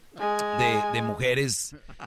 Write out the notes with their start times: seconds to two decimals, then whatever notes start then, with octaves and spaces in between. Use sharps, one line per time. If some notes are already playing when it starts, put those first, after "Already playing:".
0.19 G#3 G#5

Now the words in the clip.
de, de mujeres,